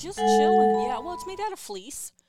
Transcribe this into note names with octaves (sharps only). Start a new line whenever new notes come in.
G#3 A4 F#5 G#5
B5